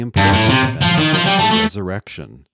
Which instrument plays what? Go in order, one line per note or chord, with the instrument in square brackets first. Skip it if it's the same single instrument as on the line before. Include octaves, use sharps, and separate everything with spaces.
[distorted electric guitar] G2
A2
C3
F3
D#3
F3
G3
A3
A3